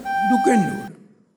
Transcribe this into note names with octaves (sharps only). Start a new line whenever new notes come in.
G5